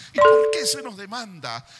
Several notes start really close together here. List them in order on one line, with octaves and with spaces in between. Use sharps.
D5 C6 A4